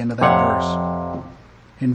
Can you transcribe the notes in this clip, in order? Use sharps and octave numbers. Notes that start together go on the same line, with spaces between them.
F2 C3 C#5 F#5